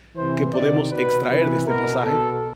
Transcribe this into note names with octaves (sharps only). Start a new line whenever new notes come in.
C3 E3 C5
C3 D#3 D5
B2 B4
C3 E3 B4
B2 A#4
B2 A4